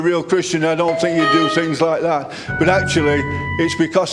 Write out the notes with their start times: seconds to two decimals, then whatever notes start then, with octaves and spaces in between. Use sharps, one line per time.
0.88 E5
1.18 G#4 D#5
2.48 F#1 F2 C3 F#5
2.99 B5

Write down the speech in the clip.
real Christian, I don't think you'd do things like that. But actually, it's because